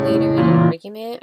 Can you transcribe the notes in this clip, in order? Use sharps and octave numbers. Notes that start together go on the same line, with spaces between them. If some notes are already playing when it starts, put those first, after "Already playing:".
Already playing: A2 C#3
A#2 E3